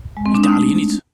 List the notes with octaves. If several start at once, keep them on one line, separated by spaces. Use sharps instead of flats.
G#3
C4
D4
D#4
A3